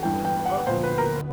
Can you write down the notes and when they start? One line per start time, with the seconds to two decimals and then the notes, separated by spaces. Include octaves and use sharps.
0.03 G2 E3 G5
0.25 G5
0.45 F#5
0.67 A#2 F3 C5
0.83 B4
0.98 A#4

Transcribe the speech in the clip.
啊